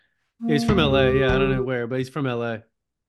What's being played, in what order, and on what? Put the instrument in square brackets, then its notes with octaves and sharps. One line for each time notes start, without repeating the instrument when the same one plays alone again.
[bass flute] A#3
[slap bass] C#2 G2 B2
[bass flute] G4
[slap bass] F1 G3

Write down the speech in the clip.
Yeah, he's from LA. Yeah, I don't know where, but he's from LA.